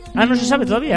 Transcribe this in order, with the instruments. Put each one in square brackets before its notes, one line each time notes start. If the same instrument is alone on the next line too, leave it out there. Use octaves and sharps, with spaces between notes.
[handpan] B3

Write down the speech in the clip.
Ah, no se sabe todavía.